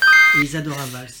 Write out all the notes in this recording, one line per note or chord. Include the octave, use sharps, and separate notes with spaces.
G6
D#6
C7